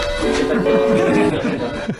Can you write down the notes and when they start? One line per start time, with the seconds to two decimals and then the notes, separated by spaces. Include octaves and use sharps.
0.24 C#4 F#4 A4
0.66 A4 C#5
1.09 B3 D#4 G#4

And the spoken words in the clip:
Je tak